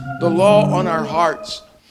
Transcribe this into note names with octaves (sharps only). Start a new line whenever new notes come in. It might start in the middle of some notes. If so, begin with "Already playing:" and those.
Already playing: C3 F5
G3
F5
D3 D#5
A3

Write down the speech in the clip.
the law on our hearts